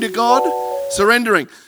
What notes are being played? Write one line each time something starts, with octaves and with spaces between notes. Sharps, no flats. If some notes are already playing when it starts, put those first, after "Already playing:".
Already playing: F#4
B4 D5 F#5 A5
C#5